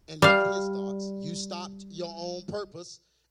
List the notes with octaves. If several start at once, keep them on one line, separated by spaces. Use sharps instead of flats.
G3 F5